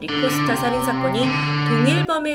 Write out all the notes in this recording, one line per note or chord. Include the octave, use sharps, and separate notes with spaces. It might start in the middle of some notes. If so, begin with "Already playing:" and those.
D3
D3
C3
D3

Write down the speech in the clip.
리코스타 살인 사건이 동일범에